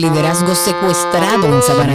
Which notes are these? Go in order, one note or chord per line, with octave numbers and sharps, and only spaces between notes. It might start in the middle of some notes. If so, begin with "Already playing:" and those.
E3
F3
E3
F3
A3
G3
A3
B3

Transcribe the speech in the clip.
liderazgo secuestrado en Sabana.